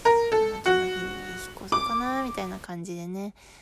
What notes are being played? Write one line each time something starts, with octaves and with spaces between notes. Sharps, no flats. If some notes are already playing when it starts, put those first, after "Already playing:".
A#4
A4
F#4
D6